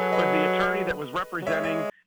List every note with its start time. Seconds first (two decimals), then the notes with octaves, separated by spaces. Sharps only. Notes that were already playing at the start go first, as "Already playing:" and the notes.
Already playing: F#3 F#4 G#4 A4 B4
0.12 B4 D#5
1.41 F#3
1.46 G#3 C#5 E5
1.64 E5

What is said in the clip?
was the attorney that was representing